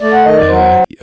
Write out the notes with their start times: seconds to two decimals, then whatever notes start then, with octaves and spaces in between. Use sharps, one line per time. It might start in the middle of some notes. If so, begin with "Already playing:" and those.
0.01 A3 D5
0.12 F#5
0.24 D#3 D#5
0.37 D5
0.48 F#3 C5